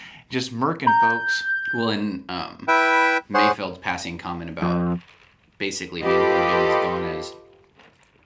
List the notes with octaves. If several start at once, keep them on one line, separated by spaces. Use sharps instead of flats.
A#5 G6
E4 B4 E5 G5
G#4 C5 C#5 F#5
F2
F4 G4 A4 B4 D#5